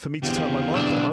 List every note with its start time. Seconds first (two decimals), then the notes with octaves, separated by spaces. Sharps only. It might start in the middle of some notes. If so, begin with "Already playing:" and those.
0.23 E2 D3 C4 G4 G#4 F5
0.76 B1 D4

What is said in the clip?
for me to turn my mic on, I